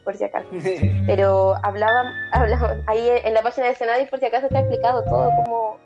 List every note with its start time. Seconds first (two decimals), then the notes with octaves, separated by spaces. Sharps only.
0.82 G2
1.88 A6
2.35 D2
4.51 G#2 B2 C5
5.06 D3 D4 F5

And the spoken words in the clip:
por si acaso. Pero hablaba, hablaba, ahí en la página de Senadis, por si acaso está explicado todo cómo,